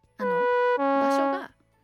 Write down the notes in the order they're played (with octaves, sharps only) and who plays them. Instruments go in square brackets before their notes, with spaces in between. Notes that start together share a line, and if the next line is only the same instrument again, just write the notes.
[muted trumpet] B4
C#4